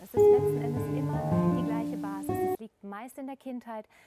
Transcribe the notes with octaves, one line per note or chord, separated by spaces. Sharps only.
G#4
D3
D3
D#2
F3
D4
F#4